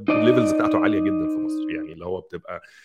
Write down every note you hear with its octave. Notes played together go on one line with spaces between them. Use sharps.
D#4 C5 D5 D#5